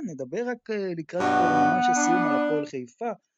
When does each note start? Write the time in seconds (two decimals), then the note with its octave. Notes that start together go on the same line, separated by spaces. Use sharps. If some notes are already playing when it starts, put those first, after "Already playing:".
1.20 G2 B2 F#3 B3 F#5
1.95 D4